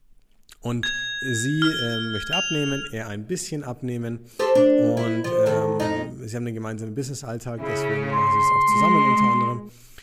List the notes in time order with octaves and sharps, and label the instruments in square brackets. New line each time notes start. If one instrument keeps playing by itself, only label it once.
[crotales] G#6
F6
F7
[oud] G4 A4 C5
D4
E4
F3
E2 D#3 A4
F2 D#4
[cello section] C#3 [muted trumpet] E4
[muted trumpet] C6
[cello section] G#3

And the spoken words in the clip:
Und sie äh, möchte abnehmen, er ein bisschen abnehmen. Und ähm, sie haben einen gemeinsamen Business-Alltag, deswegen machen sie das auch zusammen unter anderem.